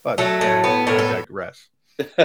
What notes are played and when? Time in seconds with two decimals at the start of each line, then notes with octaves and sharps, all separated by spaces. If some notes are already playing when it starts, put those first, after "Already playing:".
0.18 F#3 A3 A4
0.41 A2
0.64 B3
0.87 A2 A#4
0.99 A4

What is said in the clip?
But you know, I digress.